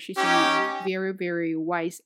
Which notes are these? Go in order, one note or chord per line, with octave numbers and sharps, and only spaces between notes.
C#4 D#4 G4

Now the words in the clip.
She's very, very wise.